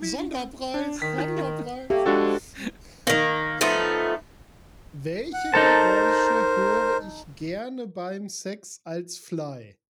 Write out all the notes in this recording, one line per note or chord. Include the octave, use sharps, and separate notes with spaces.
D4
D#3 B6
A3 A#3 G4
F3 G#3 D4 F#4 A4
D#3 A#3
F3 A3 B3 D#4
F#5
D#4 A4 A#4 C5 A5